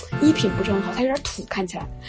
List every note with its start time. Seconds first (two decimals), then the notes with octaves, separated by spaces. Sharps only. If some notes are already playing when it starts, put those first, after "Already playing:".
0.12 C3 F3 A3
0.26 A#2
0.39 C3
0.53 A2
0.67 F#2